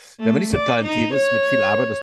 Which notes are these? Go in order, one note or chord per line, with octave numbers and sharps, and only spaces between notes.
A3
D5
D#4
C#5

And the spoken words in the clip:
wenn man nicht so talentiert ist, mit viel Arbeit es